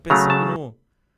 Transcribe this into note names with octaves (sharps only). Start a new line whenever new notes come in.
C#3 F#3 A3 A#5
A5